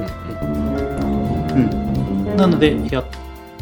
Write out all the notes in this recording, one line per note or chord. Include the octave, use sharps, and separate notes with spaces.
D2
C#3
C#2
F1
D#2
C#2
C2
G2
G#3
A#2
D2